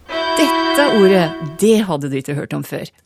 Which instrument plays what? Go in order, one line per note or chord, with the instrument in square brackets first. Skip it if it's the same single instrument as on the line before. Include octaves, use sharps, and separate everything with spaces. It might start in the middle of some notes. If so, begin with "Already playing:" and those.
[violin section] E4 F#4 G6